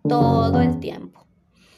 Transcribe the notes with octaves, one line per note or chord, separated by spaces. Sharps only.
D3
F#1
F#1
E2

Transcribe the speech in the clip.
todo el tiempo.